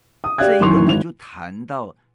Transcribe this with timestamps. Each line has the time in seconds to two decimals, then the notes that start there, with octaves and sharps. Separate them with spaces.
0.24 D#6
0.38 G4 D5 F5 F#6 G#6
0.60 F#2 D#3 E3 C6 C#6 F7
0.87 G#1 F7